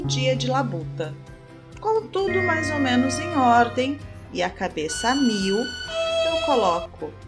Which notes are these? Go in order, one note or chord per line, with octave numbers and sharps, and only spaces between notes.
C#3
G2 A#3 F4 D#5 A#6 C7
F#6
E5